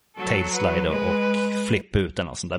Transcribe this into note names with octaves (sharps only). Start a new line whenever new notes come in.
F#3 A4
B4
G#3 B4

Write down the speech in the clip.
tailslide och, flip ut eller något sånt där.